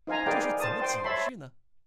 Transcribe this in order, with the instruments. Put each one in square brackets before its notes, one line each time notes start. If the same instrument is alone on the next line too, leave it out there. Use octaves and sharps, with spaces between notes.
[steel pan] D#4 C5 F5 G#5 A#5
G#4 A#4 B4 D5 F5 G5
C5 A5 D#6
C5 G5 C6
C#5 E5 A5 B5 C6